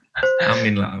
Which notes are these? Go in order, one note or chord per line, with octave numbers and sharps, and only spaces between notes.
C5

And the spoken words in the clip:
Amin lah.